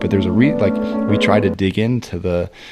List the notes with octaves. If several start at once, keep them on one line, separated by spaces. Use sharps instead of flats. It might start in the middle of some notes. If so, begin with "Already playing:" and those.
Already playing: E3 G#3 A3 B3 C#4 D4
A3 C#4
B3 D4
A3 C#4
A3 C#4
A3 C#4
G#3 B3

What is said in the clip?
but there's a re like we tried to dig into the